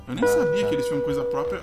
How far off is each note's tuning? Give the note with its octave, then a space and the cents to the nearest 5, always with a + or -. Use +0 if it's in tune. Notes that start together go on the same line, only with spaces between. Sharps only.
B4 -25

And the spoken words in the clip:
Eu nem Ah, sabia tá. que eles tinham coisa própria.